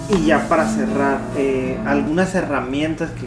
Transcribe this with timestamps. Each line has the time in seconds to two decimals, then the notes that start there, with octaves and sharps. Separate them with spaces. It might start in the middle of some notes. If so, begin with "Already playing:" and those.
Already playing: C#3 E3
0.16 A2
0.24 B2
0.56 A2
0.88 F#2
1.10 B2
1.32 B2 E3
1.53 C#3
1.64 F#2
1.75 A2